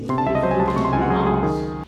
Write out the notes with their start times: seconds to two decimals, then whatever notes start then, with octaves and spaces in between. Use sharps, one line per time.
0.09 C3 C6
0.18 A5
0.26 C#2 E5
0.35 D#5
0.43 F#3 C5
0.51 G#5
0.59 C#2 A5
0.68 C6
0.76 C3 C#6
0.85 C6
0.93 C#2 G#5
1.02 F#5
1.10 F#3 G#4
1.26 C#2 G#4
1.43 D#3 G#4